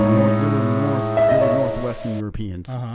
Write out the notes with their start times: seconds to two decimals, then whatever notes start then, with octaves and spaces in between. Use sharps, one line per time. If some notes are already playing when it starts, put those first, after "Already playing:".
Already playing: A2 G#3 D#4 C#5
1.17 E5
1.29 D#5
1.41 C#5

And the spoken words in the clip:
North, they were north. They were northwestern Europeans Uh-huh.